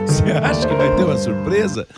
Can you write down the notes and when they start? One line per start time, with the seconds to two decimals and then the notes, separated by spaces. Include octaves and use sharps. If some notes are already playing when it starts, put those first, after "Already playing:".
Already playing: G2 A4
0.09 D#3
0.27 A3
0.45 D#2
0.50 D5
0.62 A3 C5
0.71 A#4
0.80 D3 C5
0.97 G2